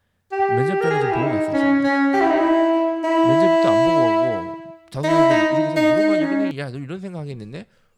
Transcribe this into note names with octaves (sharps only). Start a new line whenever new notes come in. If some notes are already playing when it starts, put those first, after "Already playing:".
G4
A#4
G#4
G4
E4
D#4
C#4
C#4
G4
E4
D#4
E4
E4
D#4
E4
D#4
D#4
D#4
D#4
C#4